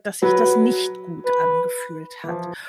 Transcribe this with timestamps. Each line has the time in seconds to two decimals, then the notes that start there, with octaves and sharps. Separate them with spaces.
0.22 F#3 B4
1.25 B4
2.24 E3
2.29 F3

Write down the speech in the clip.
dass sich das nicht gut angefühlt hat.